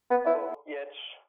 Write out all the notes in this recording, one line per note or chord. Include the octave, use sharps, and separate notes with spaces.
B3
E4